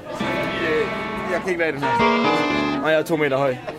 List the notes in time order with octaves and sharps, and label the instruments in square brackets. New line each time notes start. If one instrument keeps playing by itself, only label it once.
[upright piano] C2 [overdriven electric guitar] G3 A3
[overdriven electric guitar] A#3 D4 [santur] A#4
[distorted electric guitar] A#3 [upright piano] G#4 B4 C#6 [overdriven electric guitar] C5 [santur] D5 E5 B5
[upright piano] D#3 [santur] B3 G#4 [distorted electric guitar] D4 D5
[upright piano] D2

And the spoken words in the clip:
Fordi, øh, jeg kan ikke være i den her. Og jeg er 2 meter høj.